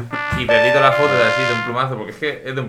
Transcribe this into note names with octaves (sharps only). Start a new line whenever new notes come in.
D4
D5 A5
F4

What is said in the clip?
y perdí todas las fotos así de un plumazo, porque es que es de un